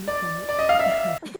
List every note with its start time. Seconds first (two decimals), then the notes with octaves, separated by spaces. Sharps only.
0.08 D5
0.49 D5
0.59 D#5
0.69 F5
0.80 E5